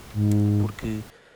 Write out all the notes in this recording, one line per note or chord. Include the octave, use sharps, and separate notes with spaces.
G#2